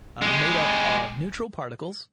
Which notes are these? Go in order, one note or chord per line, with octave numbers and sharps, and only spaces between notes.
G#3 G4